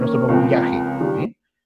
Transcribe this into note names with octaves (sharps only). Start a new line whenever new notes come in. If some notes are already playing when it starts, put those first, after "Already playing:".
Already playing: D#3 A#3 C#4 A#4
C#2 C#3 F3 C4
D#3 G3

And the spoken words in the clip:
nuestro nuevo viaje, ¿sí?